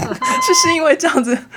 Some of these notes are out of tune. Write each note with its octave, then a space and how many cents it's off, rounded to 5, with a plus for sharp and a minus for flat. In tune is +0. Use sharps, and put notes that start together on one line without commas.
C6 -30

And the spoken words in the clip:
是是因为这样子，